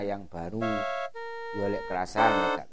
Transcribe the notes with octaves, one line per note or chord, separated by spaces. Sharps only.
C#5 E5 F5
A#4
D4 D#4 A4 C5 F#5